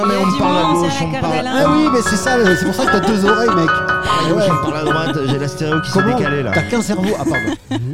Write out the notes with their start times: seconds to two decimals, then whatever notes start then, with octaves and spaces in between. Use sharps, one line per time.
0.03 G#2 C#6 E6
0.23 C6 D#6
0.43 E3 A5 C#6
0.64 G#5 C6
0.84 A2
1.24 A2
1.65 F#2 C6 D#6
1.86 C#6 E6
2.06 F#2 E6 G#6
2.27 F#6 A6
2.47 F#3 F#6 A6
2.87 F#3 E6 G#6
3.28 F#3 D#6 F#6
3.48 C#6 E6
3.68 F#3 D#6 F#6
3.89 D#6 F#6
4.09 C#3 C6 D#6
4.50 C#3 C6 D#6
4.90 C#3 D#6 F#6
5.31 F#3
5.72 F#2 D#6 F#6
5.98 E6 G#6
6.12 F#2
6.26 E6 G#6
6.53 G#2 G#6 C7
6.93 E3
7.34 G#6 C7